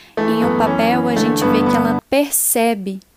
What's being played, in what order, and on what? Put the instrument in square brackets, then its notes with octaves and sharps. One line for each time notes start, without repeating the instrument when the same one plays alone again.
[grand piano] E3 A3
F#2 B3
E3 C#4
E3
D3 A3
G2 B3
D3 B3